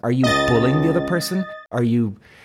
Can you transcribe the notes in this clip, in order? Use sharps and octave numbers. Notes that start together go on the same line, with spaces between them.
C#2 D#5 A6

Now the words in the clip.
Are you bullying the other person? Are you,